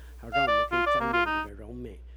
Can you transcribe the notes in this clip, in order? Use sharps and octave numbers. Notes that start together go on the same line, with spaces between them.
F5
D5
F4
D5
A#3
F4
D#4